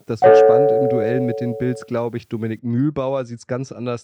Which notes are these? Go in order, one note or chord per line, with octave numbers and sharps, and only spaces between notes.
A4 C#5 F#5